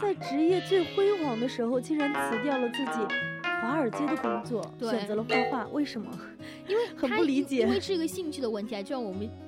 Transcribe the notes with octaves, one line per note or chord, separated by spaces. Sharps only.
C5 F5
D5 E5
G#4 C#5 C6
B4
G#4
C#3
B4
G#5
A#5
D#3
C#5
F4
G2
C4
A#2
A4 B4 E5 F#5 G5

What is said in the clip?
在职业最辉煌的时候，竟然辞掉了自己华尔街的工作，选择了画画，为什么？因为 很不理解，因为是一个兴趣的问题啊，就像我们。